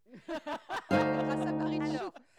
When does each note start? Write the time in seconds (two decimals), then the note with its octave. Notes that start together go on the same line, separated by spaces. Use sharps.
0.91 D2 D#4 C5 F5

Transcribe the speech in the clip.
Grâce à Marie Alors,